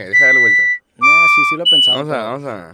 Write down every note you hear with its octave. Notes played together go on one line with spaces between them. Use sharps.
B6
D6
F#7